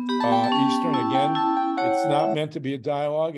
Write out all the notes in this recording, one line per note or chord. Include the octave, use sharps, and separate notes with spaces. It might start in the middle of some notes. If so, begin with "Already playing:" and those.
Already playing: B3
G4 B5
A5
G5
A5
C#4
E4 A5
G5
E4 A5
G5
C#5 F#5
E5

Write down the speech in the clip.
Uh, Eastern. Again, it's not meant to be a dialogue.